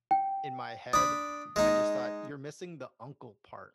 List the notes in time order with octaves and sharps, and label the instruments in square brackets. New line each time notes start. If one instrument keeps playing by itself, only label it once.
[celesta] G5
[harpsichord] D4 B5 [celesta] D#6
[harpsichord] G#3 D#4